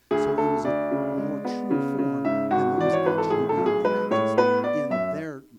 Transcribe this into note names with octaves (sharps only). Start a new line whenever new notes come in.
D2 G#4
D2 A4
D2 D5
C#3
G#3
B3
C#3
C#3
G#2 E5
G#1 F#4
E3 D5
C#5
G#1 B4
A4
A2 G#4
A4
B1
G#4
G#3 B4
A2 C#5
B3 B4
B3 D5
F#2 E5